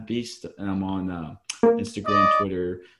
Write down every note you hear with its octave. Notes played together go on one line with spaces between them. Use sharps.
A#3
D5 D#5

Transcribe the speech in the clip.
the Beast, and I'm on uh, Instagram, Twitter,